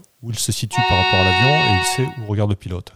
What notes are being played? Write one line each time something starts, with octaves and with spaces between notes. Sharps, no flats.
F#4 A#5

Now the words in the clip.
où il se situe par rapport à l'avion et il sait où regarde le pilote.